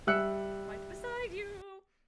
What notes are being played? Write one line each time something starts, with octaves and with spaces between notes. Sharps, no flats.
G3 E5 E6 F#6 C#7